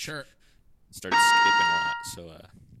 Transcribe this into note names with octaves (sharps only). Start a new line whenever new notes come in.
A#5 F6